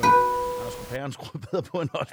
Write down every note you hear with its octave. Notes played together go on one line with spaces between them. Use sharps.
B4